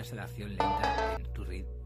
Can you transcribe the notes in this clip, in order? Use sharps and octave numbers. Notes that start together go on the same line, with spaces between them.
D4
C#4
A3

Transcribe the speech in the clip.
exhalación lenta en tu